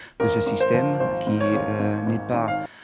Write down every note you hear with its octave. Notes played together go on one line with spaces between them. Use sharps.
G#1 A#4
G#1
C5
F3
G#1 C5
G#2
C#5
G#1
G#2
G#2
G#1
F5